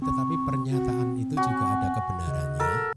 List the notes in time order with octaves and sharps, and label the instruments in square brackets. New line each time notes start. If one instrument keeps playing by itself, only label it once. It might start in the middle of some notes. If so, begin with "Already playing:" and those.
[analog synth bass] C4 [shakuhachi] C#6
[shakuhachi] F#4
[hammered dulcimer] F#4 [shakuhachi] G#5
[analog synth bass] C#3 [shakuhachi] D#5
[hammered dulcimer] A4 A#4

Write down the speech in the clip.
tetapi pernyataan itu juga ada kebenarannya.